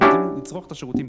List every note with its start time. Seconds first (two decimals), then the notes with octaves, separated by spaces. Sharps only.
0.01 C#4 D4 E4 F#4 G4